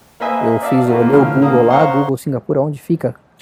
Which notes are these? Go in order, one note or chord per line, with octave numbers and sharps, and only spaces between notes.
A#3 B4 C5 D#5 E5 G#5
D5 E5 F5 A5
E3 A3 A#3 F4 F#4
A2 D3 F5 F6
A#3 A#5 D#6
C5 C#5 F5 F#5 A#5 C#6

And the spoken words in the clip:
Eu fiz, eu olhei o Google lá, Google Singapura, onde fica?